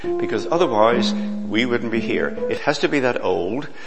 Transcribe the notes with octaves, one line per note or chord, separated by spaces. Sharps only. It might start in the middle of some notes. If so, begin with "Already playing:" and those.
F4
C5
G#3
A3
B4